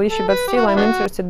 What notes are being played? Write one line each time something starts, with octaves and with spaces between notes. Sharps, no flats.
A4
B4
G4
F#4
E4
B3 D4 F#4